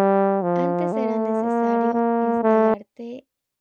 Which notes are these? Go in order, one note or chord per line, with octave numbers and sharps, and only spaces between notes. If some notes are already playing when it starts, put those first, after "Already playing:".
Already playing: G3
F3
A3
A#3
A#3
A3